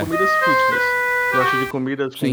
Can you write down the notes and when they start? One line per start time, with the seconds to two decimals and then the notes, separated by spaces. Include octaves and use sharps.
0.13 D#5
0.42 C5
0.72 B4
1.32 G4
1.40 F#4
1.47 G4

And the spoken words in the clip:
de comidas fitness. Gosta de comidas Sim.